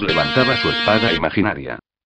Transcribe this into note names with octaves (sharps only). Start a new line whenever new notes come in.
A#3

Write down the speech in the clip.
levantaba su espada imaginaria.